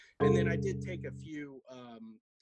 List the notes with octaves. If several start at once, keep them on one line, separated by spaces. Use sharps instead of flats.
E2 C3 G3 G#4 A4 C6